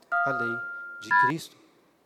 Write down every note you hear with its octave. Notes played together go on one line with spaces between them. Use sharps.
F5 D#6 F6
F6
B5 F6 G#6 A6